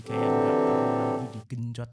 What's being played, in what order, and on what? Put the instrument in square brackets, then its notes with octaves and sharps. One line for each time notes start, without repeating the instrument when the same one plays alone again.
[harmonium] D3 E3 F#3 C4 G4 A4